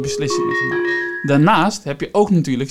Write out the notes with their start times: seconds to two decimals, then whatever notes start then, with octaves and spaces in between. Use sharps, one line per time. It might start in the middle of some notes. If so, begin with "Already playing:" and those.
Already playing: G#4
0.30 F4 C#6
0.51 A#6
0.72 F4 G#6
0.85 A#6
0.97 G#6